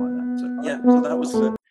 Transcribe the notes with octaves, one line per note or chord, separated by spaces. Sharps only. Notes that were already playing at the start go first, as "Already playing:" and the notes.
Already playing: B3
B3
A3